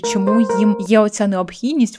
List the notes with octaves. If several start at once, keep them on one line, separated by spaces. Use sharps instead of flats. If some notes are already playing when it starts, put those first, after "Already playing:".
A3 A#4
C5
A3 A#4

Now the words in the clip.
Чому їм є оця необхідність?